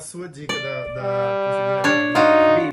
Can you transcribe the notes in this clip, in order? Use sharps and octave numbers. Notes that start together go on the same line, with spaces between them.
D5
G3
D4 C#5
D#4 F4 F#4